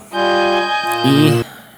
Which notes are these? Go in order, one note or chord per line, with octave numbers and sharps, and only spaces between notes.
G3 F4 D#5 G#5 G6
A#2 F4 E7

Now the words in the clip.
y